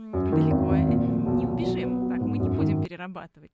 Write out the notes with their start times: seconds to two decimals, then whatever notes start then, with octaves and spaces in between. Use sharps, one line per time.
0.13 F#2
0.32 D#3
0.51 G#1
0.70 G#1
0.89 A#2
1.08 F3
1.26 B1
1.45 B1
1.64 F#3
1.83 B3
2.02 F#4
2.20 G#2
2.40 F#2
2.58 D#3